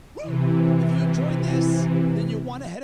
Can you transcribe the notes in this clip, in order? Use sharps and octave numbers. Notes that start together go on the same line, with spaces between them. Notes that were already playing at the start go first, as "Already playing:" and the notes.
C3 E3